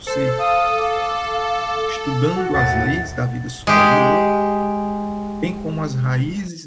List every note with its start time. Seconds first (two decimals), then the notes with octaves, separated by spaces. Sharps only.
0.07 A4 C5
0.39 F5 D#6
0.78 F5 D6
2.36 F#4 F#5
2.54 D#2 A2 F#5 A6
3.67 G#3 G4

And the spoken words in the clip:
ser, estudando as leis da vida superior, bem como as raízes